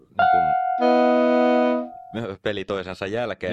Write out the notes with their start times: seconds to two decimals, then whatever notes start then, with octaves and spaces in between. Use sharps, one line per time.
0.19 F5 F#5
0.81 B3 E4 D#5